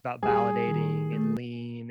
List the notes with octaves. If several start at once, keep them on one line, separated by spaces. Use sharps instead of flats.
G3 G#4 G#5
D#3
A3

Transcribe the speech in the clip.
about validating and lean